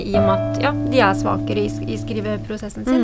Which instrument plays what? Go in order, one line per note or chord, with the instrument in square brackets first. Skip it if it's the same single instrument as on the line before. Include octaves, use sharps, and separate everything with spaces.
[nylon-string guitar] A2 D4 E5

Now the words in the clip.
i og med at ja, de er svakere i, i skriveprosessen sin.